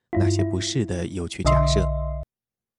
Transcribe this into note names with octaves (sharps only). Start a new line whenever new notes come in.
G2 E4 F4
E4
B1 D3 D#5 E5 C6